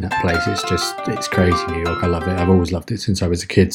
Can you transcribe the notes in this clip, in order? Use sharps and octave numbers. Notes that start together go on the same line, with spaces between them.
C4 A5
F4
F6
A4
E6
F4
G4
D4
D4
G4
F4 D6
C4
F4 E6
C4
G4
C4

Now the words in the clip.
That place, it's just it's crazy. New York, I love it. I've always loved it since I was a kid.